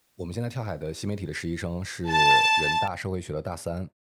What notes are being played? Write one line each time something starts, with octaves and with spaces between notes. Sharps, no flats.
A5